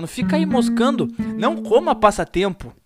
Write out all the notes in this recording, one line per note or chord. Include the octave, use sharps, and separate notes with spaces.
F#3
A#3
A3